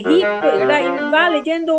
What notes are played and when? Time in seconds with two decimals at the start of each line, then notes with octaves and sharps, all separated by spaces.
0.05 F#2
0.21 G#3
0.41 D#3
0.58 C3
0.80 F3
0.98 D4
1.17 G#3
1.28 G#4